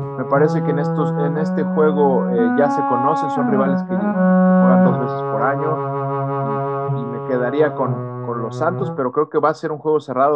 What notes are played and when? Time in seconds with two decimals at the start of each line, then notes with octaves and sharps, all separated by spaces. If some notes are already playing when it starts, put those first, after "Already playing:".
Already playing: C#3
0.35 E3
1.37 F#3
2.37 B3
2.63 C#4
3.37 B3
3.49 G#3
3.63 F#3
3.87 F#3
4.00 G#3
4.13 F#3
4.87 C#3
6.89 C#3
7.89 B2
8.80 E3